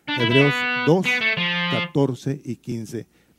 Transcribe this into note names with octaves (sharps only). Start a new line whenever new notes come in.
D4
E4
E4
B3
B3
A3
F3